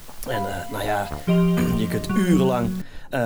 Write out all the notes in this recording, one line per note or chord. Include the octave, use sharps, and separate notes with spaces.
F5 B5
F3 G4 D#5 C6 F7
F#3